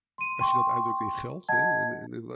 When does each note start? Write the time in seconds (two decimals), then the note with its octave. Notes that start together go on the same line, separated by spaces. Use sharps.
0.18 C6 D#7
0.40 G5 C6 C#6
1.49 D#5 F#5 A5 G#6